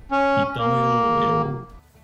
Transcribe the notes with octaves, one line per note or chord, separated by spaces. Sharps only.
C#4
A#3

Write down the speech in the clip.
Então eu, eu